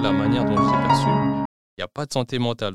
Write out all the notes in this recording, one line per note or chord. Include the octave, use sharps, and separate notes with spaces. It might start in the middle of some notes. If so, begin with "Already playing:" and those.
Already playing: C#3 A#5
C#4
C#2
G#3
C#3 C#6
B5
C#4
B5
C#2 A#5
G#3
C#3